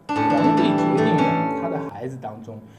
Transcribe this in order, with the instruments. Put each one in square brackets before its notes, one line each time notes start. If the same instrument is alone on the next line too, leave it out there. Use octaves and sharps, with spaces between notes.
[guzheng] D4
A2 C#4
D4
E3
A3
E3 G3
E3
A2 A3
E3 C#4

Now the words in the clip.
皇帝决定了，他的孩子当中